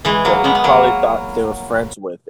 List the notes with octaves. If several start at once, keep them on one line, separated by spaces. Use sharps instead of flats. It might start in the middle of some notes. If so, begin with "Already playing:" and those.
E3 G#3
F#3 A#3
G#3 B3
B3
F#3 A#3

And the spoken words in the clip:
that he probably thought they were friends with.